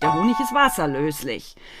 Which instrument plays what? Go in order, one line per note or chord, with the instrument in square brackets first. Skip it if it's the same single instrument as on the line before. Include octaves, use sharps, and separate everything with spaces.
[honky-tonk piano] F#5 A5 C#6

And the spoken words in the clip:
Der Honig ist wasserlöslich.